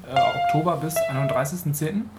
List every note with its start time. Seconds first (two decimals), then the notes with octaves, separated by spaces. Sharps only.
0.16 F5
0.96 E5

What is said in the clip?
äh, Oktober bis 31.10.